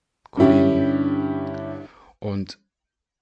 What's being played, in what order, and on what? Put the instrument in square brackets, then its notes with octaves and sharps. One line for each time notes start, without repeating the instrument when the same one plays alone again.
[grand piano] G2 D3 C#4 E4 G4